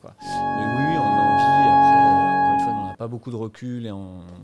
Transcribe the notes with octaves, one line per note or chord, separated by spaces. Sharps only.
F#1 C#4 G#5